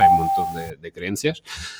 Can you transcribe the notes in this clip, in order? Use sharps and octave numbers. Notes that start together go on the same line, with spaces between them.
G5